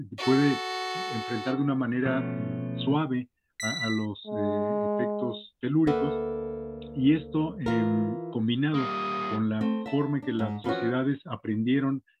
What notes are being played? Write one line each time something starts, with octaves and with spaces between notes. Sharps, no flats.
F#4 A4
B2 F3 A3 B3 C#4
B6
G#3
D2 A#3 A4 B4 E5 F#5
E3 F4 A#4
G3 A#3 D#6
A3 C4
E5 A5
D4
G#2
E3 F3 C#4 F4 F#4